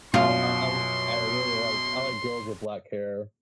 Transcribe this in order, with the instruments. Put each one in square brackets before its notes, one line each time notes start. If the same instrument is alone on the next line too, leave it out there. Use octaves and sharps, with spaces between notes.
[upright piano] F#2 B2 [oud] F4 [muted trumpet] C6